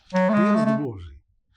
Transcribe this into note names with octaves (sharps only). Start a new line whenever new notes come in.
F#3
A3
G#3
A3
A3